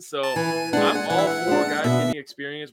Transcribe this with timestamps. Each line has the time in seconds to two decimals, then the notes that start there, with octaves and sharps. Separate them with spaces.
0.23 A5
0.36 E3 G#5
0.73 G#3 D4 F#5
0.85 G#5
0.95 F#5
1.10 E3 F#5
1.18 E5
1.27 F#5
1.48 G#3 D4
1.84 B2 E5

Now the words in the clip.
So I'm all for guys getting experience.